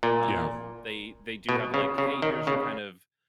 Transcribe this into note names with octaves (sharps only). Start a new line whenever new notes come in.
A#2
B2
C#3
C#3
D#3
C#3